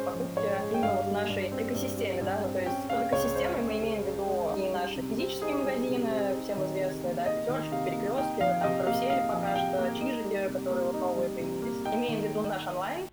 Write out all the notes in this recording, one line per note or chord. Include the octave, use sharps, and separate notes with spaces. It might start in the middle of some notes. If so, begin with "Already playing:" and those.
Already playing: G#2 G#3 C#4 C5
F3
G#2 C#5
G#3
G5
G2 F5
G3
G2
C4
G2
G3
G2
C4
C#4 G5
C#3 F5
C#2 C#5
G#3 C5
C#4
C#3
C#2
G#3
D#4
G3
C3
C4
D#4 G#4
G3
C3
C4
D#4
D#3
C3
A#3
D#4 D#5
D#3
C3 F5
A#3
D#4 G5
F3 F5
C3 D#5
A#3 F5
D#4 F5
F3
F5
C3 G5
A#3
D#4
G3
C3
A#3
D#4
G3
C3
A#3
D#4 G5
D#3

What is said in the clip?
покупки именно вот в нашей экосистеме, да, ну то есть под экосистемой мы имеем в виду и наши физические магазины, всем известные, да, пятерочки, перекрестки, там карусели пока что, чижики, которые вот новые появились. Имеем в виду наш онлайн,